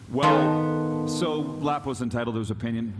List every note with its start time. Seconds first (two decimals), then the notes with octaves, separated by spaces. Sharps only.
0.23 D#3 B3 D#4 A4 F5 C6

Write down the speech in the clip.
Well, so Lapo's entitled to his opinion.